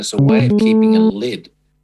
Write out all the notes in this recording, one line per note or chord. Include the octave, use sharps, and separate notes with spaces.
C#3
A3
B2
G#3
A3